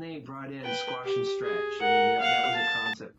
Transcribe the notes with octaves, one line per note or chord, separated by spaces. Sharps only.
B4 G5
G4
G#4
A#4 F#5
F5 F#5
A5